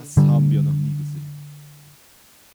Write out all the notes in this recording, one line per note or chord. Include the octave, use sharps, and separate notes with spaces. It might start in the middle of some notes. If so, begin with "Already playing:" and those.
D3 G3